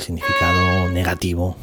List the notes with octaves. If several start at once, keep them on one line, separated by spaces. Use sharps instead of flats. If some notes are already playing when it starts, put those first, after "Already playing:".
C#5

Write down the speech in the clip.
significado negativo